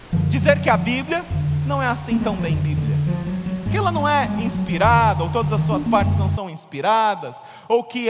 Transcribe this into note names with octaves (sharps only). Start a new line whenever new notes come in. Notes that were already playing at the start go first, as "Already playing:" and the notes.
F#2 D3 F3
F#3
F3
F2 D3
A#3
G#3
F#3
F3
F2 D3 D#3
D3
F3
F#3
F#3
G#2 G#3
G#3
G#3
F#3
F#3
F3
F2 D3 D#3
D3
D#3
D4
A#3
F#2 D3 G#3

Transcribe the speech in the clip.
dizer que a Bíblia não é assim tão bem Bíblia. Que ela não é inspirada, ou todas as suas partes não são inspiradas, ou que